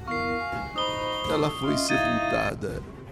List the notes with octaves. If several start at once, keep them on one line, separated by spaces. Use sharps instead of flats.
B3 E4 A#4 F5 C#6 C7
G#5
D#4 C5 B5 D#6 G7
A4
C#4 F4 D#5 E5
D#4 E4 E5 F5 G#6 A6 D#7